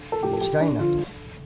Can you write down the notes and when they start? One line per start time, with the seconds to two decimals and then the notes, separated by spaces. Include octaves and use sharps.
0.12 A4
0.23 A2 F3 G4
0.33 A4
0.41 G4
0.60 D4
0.79 D3 F3 F4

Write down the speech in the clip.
行きたいなと